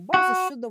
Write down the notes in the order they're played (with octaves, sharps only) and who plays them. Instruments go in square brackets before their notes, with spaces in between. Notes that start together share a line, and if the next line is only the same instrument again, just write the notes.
[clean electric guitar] F#4